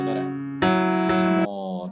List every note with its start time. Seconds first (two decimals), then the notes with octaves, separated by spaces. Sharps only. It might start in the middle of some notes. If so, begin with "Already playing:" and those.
Already playing: C#3 F#4
0.62 F#3 E4
1.09 F#3